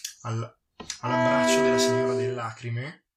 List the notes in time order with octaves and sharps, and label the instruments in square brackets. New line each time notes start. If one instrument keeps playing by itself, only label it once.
[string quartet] B3 E4 [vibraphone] A5
[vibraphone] G4